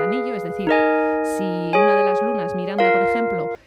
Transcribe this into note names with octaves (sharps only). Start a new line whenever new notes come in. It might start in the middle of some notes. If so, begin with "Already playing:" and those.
Already playing: G#4 B4 F5
D#4 A#4 D#5 G#5
G#4 C#5 G#5
F4 A#4 F5